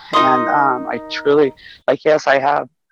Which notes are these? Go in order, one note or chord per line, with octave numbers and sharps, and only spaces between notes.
D#4 A#4 C6 D#6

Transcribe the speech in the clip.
And um, I truly, like, yes, I have